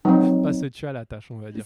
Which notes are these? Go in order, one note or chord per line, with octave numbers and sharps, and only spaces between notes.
F#3 C4 D#4